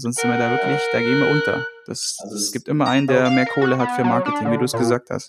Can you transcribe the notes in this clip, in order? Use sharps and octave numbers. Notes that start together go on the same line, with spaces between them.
A#4 F#5
F#6
A#5
C#3
F5
A#4
F#4
B3
F#3
D4
D3
A#2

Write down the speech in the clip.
Sonst sind wir da wirklich, ja. da gehen wir unter. Das, also es gibt immer einen, der mehr Kohle hat für Marketing, wie du es gesagt hast.